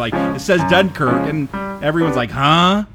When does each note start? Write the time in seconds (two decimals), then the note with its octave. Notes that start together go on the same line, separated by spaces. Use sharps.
0.12 C#3 F3 G#3 C#4
0.59 F#2
1.07 C#3 F3 G#3 C#4
1.53 G3
2.01 B3 D4 G4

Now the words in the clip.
Like, it says Dunkirk, and everyone's like, huh?